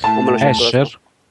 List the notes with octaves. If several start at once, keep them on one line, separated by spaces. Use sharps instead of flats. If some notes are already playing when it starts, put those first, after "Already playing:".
A2 A5
A2